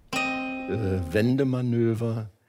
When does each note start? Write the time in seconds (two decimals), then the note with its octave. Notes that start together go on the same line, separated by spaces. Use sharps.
0.13 C4 D#5